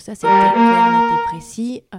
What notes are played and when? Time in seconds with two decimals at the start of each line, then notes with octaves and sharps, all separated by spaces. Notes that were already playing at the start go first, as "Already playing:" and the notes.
0.24 G3 A#4
0.54 A#3 A#4